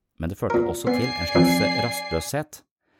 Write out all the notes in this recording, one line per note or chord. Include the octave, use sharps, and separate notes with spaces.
A#2 A#4
B3 D5 G#5 C7
F2 E3